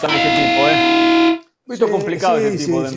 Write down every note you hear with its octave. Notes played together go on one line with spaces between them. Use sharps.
E4 F5